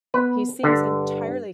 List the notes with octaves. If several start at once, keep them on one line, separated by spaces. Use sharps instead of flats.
B3 B4
G2 D3